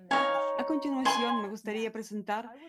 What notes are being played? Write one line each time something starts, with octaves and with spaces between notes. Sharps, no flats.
D#4 G4 C#5 F5 G#5
G#5 C6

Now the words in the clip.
A continuación, me gustaría presentar